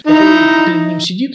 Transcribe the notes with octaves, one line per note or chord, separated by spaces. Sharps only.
D#4 E4